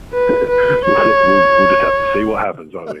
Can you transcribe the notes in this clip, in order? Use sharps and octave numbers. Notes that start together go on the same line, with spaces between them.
B4
B4
C#5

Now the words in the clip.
we'll, we'll, we'll just have to see what happens, won't we?